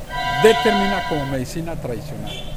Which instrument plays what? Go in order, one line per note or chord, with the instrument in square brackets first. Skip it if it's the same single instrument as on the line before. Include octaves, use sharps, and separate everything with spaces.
[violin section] F5 F#5 B5 G6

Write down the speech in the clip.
determina como medicina tradicional.